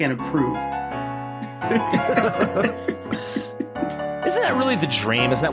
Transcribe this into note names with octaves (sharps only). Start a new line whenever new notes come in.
C#2 C#3 F3 B3 A5 C#6
G#5 B5
F5 G#5
F#5 A5
B2 A3 C#4
G#2 F3 A3 F#5 A5
G#5 B5
C#5 F5
C#5 F5
F#2 F3 B3 C#5 F5
A2 G#3 B3
D2 D3 F#3 D5 F#5
D5 F#5
D5 F#5
G#2 F#3 C#4
C#2 C#3 F3 C#5 F5